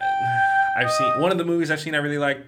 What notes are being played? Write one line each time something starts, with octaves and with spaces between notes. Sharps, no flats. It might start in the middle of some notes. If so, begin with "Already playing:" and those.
Already playing: G5
D#5